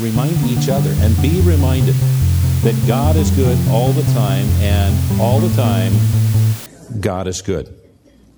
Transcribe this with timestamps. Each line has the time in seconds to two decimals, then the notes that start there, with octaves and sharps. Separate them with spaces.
0.16 D3
0.36 D3
0.43 A#3
0.56 D3
0.70 G3
0.78 D3
0.98 F2
1.18 D3
1.40 F2
1.60 D3
1.81 C3
2.01 C3
2.21 F2
2.43 C3
2.63 C3 A3
2.83 C3
2.90 A#3
3.04 F2
3.18 G3
3.25 F2
3.45 C3 F3
3.66 C3
3.87 C3
4.07 C3
4.28 C3
4.49 F2
4.69 F2
4.89 C3
5.09 A2 G3
5.31 A2
5.38 A3
5.52 A2
5.64 A#3
5.71 A2
5.93 A2
6.13 A2
6.34 A2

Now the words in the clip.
remind each other and be reminded that God is good all the time, and all the time, God is good.